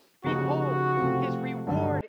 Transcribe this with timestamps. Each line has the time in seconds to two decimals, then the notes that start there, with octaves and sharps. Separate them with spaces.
0.24 C#3 F3 A#3 D#4 F#4 G4
0.60 F#4
0.95 C3 F3 A3 C4 F4
1.67 G2 D3 F#3